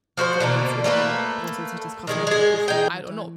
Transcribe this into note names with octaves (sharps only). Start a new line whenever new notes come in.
F3 F#4 B4 C5
B2 D3 A#3
A3 A#3 G4 B4
D#3 G#3 G#4
G#3 G#4
D#4 G5